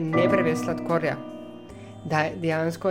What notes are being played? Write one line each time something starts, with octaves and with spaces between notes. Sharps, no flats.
A#1 B3 D#4 D5 D6 B6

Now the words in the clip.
ne preveč sladkorja. Da dejansko